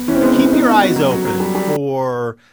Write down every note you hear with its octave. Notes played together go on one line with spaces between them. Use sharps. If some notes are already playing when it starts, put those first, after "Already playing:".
Already playing: B3
E3 C#4
C4
G#3 B3
C4
E3
B3 D#4
D#4
F#4
F#3
F#3
F#3
G3
G3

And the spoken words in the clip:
keep your eyes open for